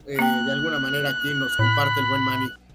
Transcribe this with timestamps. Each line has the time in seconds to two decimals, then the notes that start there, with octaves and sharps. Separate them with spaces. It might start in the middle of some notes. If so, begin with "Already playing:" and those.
0.19 A#3 G5 F#6
1.59 A2 B5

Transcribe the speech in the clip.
de alguna manera aquí nos comparte el buen Manny